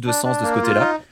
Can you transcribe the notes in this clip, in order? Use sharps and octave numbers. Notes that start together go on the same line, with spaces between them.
D4
D4
A#3
F4
D#4